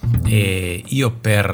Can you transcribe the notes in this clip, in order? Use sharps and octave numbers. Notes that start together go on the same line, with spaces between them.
A#2
E2
A2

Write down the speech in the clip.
E io per...